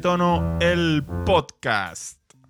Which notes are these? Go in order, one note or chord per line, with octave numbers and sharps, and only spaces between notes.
E2
F2